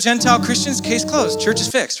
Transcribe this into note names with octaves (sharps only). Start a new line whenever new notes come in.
G2 D#3 F#3 D4
D#4
A4
A2 F3 A#4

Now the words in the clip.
Gentile Christians. Case closed. Church is fixed,